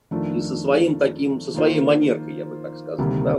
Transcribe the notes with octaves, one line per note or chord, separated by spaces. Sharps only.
F2 D#3 A3 D4 F4
D#3 A#3 F4 C5
D2 C3 D#3 G3 A#3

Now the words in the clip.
и со своим таким, со своей манеркой, я бы так сказал. Да?